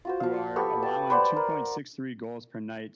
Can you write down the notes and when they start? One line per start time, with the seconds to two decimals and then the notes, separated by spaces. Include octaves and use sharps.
0.05 F4 F#4 C5
0.20 F3 F5
0.56 B3 G4 A4 C#6
0.82 G5 A5
1.10 B4 C5 D5 F#5
1.36 A#4